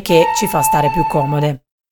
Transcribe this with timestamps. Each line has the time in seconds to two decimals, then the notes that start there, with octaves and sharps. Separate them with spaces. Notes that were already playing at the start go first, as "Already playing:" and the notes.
0.09 A5
0.21 A#5
0.28 A5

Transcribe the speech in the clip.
che ci fa stare più comode.